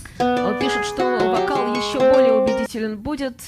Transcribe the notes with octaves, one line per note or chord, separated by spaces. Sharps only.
B3
D5
G#4
F#4
F#3
G4
G#3
C#6
C4
D6
A#4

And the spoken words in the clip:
Э, Пишут, что вокал еще более убедителен будет.